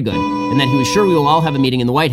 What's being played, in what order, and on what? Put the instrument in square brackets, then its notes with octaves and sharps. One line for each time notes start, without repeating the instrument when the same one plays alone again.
[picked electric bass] B2 G#3 D4 [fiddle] B4